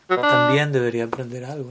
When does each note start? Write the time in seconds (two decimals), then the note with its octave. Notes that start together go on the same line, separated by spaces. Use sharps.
0.10 F#3
0.17 B2
0.23 D4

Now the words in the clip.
también debería aprender algo.